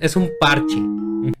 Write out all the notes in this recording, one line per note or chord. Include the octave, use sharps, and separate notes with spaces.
A#4
D#4
G#3
E4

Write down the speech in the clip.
es un parche.